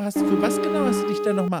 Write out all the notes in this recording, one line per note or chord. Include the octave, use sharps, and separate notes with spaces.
G3 D4 D#4 G#4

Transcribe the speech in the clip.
hast, für was genau hast du dich da nochmal